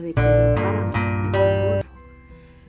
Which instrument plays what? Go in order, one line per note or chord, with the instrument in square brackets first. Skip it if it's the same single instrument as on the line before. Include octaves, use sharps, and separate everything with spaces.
[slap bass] A#1 A#2 [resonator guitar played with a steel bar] D3
[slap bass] G2 [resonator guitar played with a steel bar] A#2
[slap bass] G2 [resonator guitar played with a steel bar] A#2
[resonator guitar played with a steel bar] G3